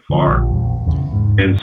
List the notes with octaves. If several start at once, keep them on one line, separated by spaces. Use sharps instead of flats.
D3 F3
A#1 G3
A#1 E2
E2 C#3
G#2
G2